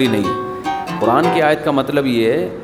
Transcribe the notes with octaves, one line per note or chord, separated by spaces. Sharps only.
G3 G#3 G4
F#4 C5
F#3 D#4 G5
A2 D3 F3 E5
E4 F4
A#2 F3 G4 B4 F#5 A#5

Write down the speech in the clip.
ہی نہیں قرآن کی آیت کا مطلب یہ ہے